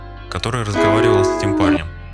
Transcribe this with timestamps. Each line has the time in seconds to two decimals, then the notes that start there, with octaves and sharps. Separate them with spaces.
0.74 B3 E4 G#4
0.96 F#4
1.44 D#4
1.63 D4 F#4 D5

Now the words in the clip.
который разговаривал с этим парнем.